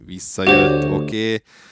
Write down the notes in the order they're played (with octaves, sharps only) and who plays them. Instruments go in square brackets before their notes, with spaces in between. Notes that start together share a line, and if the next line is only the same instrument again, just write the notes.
[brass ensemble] D2 [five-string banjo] F#4 [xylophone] G4 C5 C#5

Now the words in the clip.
visszajött, oké.